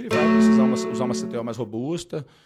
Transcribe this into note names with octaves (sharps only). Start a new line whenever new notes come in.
F#3 A3